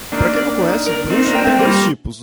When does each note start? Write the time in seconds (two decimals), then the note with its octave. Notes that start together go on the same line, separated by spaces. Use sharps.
0.12 A#3 D4 D#4
0.36 A#4 D5
0.61 D#4
0.86 A#4 D5
1.10 C4 D#4 F4
1.26 A#3 D4
1.35 C5 G5
1.43 A3 C4
1.59 G3 A#3 F4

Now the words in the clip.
para quem não conhece, bruxa tem dois tipos.